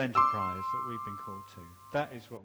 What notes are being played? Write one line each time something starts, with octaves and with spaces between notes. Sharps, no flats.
C6 D6 E6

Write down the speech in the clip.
enterprise that we've been called to, that is what